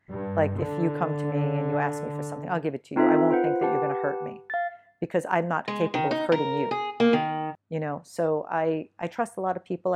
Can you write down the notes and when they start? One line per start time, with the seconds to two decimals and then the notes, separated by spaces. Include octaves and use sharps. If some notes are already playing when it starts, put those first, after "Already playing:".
0.11 G2
0.58 D3
2.96 C4 D#4 F4 A4 E5
3.30 F4 B4 C5 F#5
3.61 G4 B4 F#5 A5
4.50 F5 A6
5.68 G#3
5.94 D#3
6.11 D#4
6.32 A#4
6.71 G#4
7.00 A#3
7.13 D#3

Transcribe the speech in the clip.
Like if you come to me and you ask me for something, I'll give it to you. I won't think that you're going to hurt me because I'm not capable of hurting you. You know, so I I trust a lot of people.